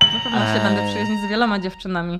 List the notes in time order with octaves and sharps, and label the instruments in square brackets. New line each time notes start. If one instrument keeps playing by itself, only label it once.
[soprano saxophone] A#5 [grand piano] F#7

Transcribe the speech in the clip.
Na pewno się będę eee. przyjaźnić z wieloma dziewczynami.